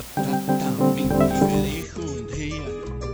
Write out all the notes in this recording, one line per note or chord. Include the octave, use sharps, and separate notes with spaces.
D3 G3 C4 G5
G5
D3 G3 C4 G5
D3 G3 C4
D3 G3 C4 G5
E5
G5
D3 G3 D4